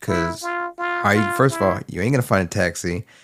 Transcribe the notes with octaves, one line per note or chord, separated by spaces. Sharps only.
E4
F4
F4
F4
E4